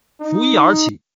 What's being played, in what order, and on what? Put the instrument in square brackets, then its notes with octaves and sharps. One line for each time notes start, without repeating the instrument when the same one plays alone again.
[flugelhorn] D#4